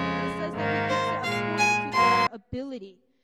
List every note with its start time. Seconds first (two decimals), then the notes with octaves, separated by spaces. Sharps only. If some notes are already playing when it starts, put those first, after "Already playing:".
Already playing: F2 C#3 G#3
0.54 G#2 D#3 A#3
0.89 C5
1.23 A#2 G#3 F5
1.58 G#5
1.93 G#2 F#3 A#3 C6